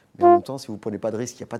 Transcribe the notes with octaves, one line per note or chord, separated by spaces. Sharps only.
F4